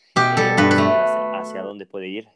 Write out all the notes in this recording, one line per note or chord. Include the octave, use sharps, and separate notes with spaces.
B2 G4
G3 A4
G2 B4
B4
A3